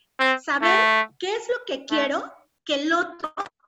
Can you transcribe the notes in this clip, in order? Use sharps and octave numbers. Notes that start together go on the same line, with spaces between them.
C4
A3
A3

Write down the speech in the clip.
Saber qué es lo que quiero que el otro